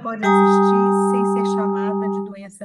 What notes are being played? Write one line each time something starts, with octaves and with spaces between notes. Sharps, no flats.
G3 G4 G#5 A#5 D#6